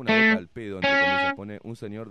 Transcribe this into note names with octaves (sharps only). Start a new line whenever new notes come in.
A3
C#4